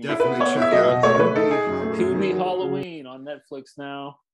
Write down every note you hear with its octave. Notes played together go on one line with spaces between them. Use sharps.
E4
B4
B3
B3 C#5
E4 E5
F#3 D#5
B2
A3 C#5
C#5
A3 B4
D#4 A4
D#4 G#4
F#2
A3
F#2
D#3
F#3
F#3
C#3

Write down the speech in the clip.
Definitely check out us. Hubie Halloween. Tubi Halloween on Netflix now.